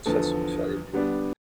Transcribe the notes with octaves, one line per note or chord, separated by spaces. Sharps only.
E2 D3 F3 A4
D3 G3 B3 D4